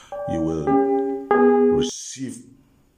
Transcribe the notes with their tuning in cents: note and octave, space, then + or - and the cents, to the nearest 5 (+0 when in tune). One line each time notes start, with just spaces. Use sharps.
D5 -25 G5 +20
C#4 +0 G4 +35
B3 +0 G#4 -20